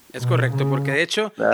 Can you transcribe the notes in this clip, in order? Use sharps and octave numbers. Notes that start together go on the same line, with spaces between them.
B2
C#3